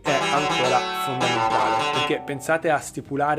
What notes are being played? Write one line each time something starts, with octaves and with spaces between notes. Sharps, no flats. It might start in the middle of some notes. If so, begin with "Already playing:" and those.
D3 F#3
E3 G3
D3 F#3
E3 G3
F#3 A3
E3 G3
A2
A2
B2
A2
D3
D3